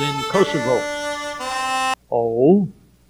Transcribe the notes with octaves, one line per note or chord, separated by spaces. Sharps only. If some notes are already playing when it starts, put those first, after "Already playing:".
Already playing: A4
A3 D4
C4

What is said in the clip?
in Kosovo. Oh.